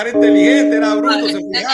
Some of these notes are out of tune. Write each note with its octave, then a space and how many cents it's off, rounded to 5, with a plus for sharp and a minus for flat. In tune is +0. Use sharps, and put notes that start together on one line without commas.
D4 +0 G#4 +0 D#5 +0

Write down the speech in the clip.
¿Era inteligente? ¿Era bruto? Ah, ¿Se era, fijaba?